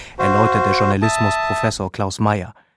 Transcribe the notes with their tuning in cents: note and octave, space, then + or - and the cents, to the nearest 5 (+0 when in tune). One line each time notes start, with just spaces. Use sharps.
F#4 +0 C5 +0 F5 -35
E5 +0 A5 +5 D#6 +0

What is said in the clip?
erläutert der Journalismusprofessor Klaus Mayer.